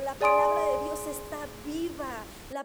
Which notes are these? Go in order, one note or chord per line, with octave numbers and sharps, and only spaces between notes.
G#4 D5 G#5 C6 D#6 D7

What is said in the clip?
la palabra de Dios está viva, la